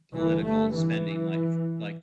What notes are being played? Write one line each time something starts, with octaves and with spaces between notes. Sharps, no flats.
G1 G2 E3
A3
E3